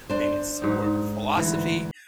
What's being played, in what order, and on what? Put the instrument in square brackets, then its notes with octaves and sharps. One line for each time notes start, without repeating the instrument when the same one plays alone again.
[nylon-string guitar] D4 C5
[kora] G#2 D#4
[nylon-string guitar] D2 [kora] E3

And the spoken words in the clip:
maybe it's some more of a philosophy